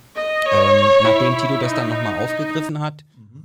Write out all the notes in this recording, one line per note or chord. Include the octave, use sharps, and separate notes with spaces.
D#5
C#5
E4
E4
D#4
D#4
D#4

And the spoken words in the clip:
Ähm, nachdem Tito das dann nochmal aufgegriffen hat,